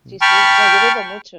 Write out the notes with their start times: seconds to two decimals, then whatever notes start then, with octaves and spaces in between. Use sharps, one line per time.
0.22 G5 A5 B5 C#6 F6